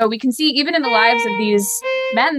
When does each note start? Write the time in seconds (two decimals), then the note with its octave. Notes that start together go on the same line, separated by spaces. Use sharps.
0.84 A#4
1.83 C5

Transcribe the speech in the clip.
we can see even in the lives of these men